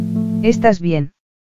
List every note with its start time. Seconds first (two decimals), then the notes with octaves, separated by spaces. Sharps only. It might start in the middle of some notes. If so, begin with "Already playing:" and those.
Already playing: A2 F3 A3
0.16 A3